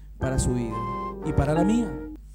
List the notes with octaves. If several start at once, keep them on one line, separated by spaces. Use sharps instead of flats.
D#1 G#1 F3 G3 G6
C6
C2 F2 D3 A#4
D#4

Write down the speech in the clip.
para su vida y para la mía.